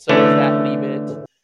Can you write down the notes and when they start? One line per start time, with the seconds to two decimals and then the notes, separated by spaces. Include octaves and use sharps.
0.09 D3 E3 A3 C#4